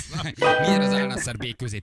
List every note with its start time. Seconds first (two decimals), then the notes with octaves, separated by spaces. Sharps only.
0.42 B4 D#5 G5
0.67 G3